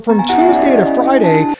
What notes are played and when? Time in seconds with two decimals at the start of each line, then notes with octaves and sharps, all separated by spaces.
0.10 B3 A#5
0.19 G#5
0.29 E4 G4 F#5
0.38 E5
0.48 C#4 D5
0.58 D#5
0.67 E4 G4
0.77 D#5
0.86 C#4 G#5
1.05 E4 G4
1.24 D4 A5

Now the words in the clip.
from Tuesday to Friday,